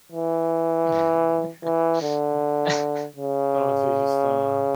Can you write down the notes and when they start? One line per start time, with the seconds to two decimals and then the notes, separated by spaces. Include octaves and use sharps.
0.13 E3
1.64 E3
2.02 D3
3.16 C#3